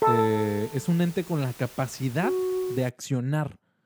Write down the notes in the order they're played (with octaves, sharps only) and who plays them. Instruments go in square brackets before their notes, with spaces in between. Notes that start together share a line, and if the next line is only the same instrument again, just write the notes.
[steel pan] A4
[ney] F#4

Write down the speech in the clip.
Eh, es un ente con la capacidad de accionar.